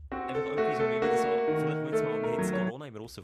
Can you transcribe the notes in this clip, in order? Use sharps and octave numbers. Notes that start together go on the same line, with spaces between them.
C4 F#4
A4
A3 F#4
A4
A#3 F#4
D#3
A3 A4
A#4
F#3
C#5